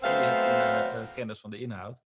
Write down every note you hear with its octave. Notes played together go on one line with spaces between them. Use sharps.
F#3 A3 B3 C4 C5 F5